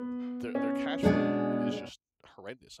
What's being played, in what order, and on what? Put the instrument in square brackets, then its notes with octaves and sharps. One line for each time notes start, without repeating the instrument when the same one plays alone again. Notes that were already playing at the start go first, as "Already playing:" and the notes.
Already playing: [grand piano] B3
C#4
[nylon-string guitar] B2 G#3 B3 D4 G#4